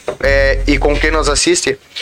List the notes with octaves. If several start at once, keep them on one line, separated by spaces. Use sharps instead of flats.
F1 D#2